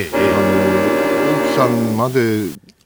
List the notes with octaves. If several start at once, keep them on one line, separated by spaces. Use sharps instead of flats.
D#2 A#2 C#4 D4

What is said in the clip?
ええ、あの大木さんまで